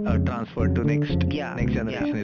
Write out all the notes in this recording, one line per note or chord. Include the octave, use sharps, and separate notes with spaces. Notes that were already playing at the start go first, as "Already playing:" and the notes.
Already playing: G#3
F2 C#3
F2 C#3 F#3
D3
F2 C#3 F3
C#2 B2
D4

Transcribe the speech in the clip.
uh, transferred to next yeah next generation yeah.